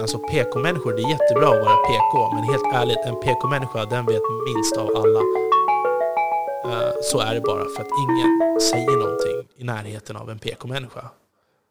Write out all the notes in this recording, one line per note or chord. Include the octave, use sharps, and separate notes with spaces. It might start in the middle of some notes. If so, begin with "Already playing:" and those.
Already playing: A4
D4
G#5
B4
G#4
F#4
B4
A5
D5
G#4
C#5
B5
F#5
A5
A5
D4
G#4
G#5
A4
E5
F#4
A5
C#6
F#5
F#5
A5
A4
C#6
G#4
E4
C#5
A4
A4
F#4
F#5
C#6
G#5
B4
E5
G#5
G#5
C#5
F#4
D5
A4
C#4
C#4
G#4
G#4
F#5
B5
E4
E4
E5
A4
F#5
G#4
B4
B4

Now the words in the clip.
Alltså PK-människor, det är jättebra att vara PK, men helt ärligt, en PK-människa den vet minst av alla. Eh, så är det bara, för att ingen säger någonting i närheten av en PK-människa.